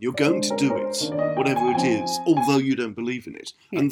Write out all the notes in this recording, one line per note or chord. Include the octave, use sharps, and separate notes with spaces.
D5
D3 G#3 D4 C5
A#4
A#4
C5
D#3 A#3 D4
D5
D#5
G5
G#5
G5
F3 C4 D#4 G#5
G#5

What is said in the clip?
You're going to do it, whatever it is, although you don't believe in it, and